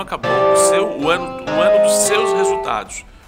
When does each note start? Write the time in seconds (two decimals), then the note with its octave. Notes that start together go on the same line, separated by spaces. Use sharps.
0.23 F3 G3 E4 G4
1.02 C4
1.47 G#3 C4 D#4
2.03 A3 G4 G5